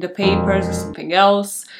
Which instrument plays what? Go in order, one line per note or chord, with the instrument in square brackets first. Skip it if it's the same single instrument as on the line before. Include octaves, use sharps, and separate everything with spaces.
[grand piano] E1 F2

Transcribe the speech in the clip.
the papers or something else.